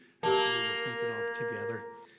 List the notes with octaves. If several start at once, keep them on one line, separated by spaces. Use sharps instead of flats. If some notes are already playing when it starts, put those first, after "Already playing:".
A#3 G4 A#4 A5